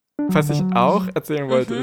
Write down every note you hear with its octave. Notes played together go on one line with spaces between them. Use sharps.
D4
F#3
D3
D3
F#3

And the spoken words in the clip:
was ich auch erzählen wollte, Mhm.